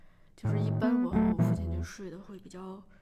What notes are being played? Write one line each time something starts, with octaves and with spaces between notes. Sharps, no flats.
A2 D#3
B3
D#1 F#3 G#3 A3
A#2 E3 F3 G3
E2